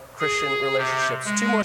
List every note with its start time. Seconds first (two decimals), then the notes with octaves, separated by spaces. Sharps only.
0.19 G#4
0.78 C3
1.25 G#3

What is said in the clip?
Christian relationships. Two more